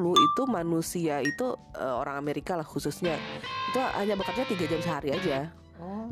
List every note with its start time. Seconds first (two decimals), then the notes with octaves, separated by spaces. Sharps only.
0.16 D6
1.25 A#6
3.04 A3 C5
3.44 B4 C6
4.20 C5 A#5
5.14 F4 C#5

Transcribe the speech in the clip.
itu manusia itu eh, orang Amerika lah khususnya itu hanya bekerja tiga jam sehari aja Oh.